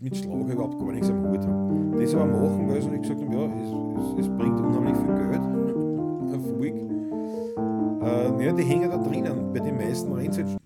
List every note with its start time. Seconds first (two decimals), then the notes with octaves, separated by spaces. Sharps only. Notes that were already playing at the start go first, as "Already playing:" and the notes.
0.11 G3
0.33 C3
0.56 D4
0.80 C2
1.01 G3
1.24 G2
1.46 G3
1.70 D#3
1.93 A#3
2.15 G2
2.38 G3
2.59 A2
2.82 D4
3.04 A3
3.28 A2
3.51 A2
3.72 D4
3.95 C2
4.17 G3
4.40 A#2
4.64 D4
4.85 C2
5.08 G3
5.31 C3
5.54 A#3
5.75 D#3
5.98 F4
6.20 C3
6.43 A#3
6.66 A2
6.89 D#4
7.11 A3
7.34 A#4
7.57 A2
7.79 D#4
8.02 A2
8.24 C4
8.47 F3
8.70 F4
8.93 A2
9.15 C4
9.37 G2
9.59 A3
9.82 F3
10.05 G2
10.27 G2